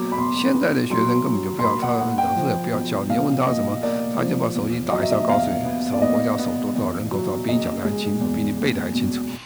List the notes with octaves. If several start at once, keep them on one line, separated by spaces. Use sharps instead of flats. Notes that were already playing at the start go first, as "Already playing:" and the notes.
Already playing: F#3 B3 D6
B5
B2 C6
B3
F#3 C6
F#3
C6
A#3 B5
F#5
A#2 F#5
G5
F3
B1
B1 F5
A#2 D#5
A#3 D5
F3
E2
F#3 D#5
E5
D#5
E2 F5
B3
D5
B3 D#5
B3
E2
F#3
F#1 D#5
G#3
E2
F#1
B2